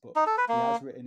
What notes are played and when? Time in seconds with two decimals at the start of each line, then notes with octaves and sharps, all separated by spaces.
0.16 D#4
0.27 A4
0.38 B4
0.48 A#3